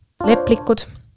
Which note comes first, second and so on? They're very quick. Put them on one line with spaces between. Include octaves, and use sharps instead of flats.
F4 D4 C#5 C5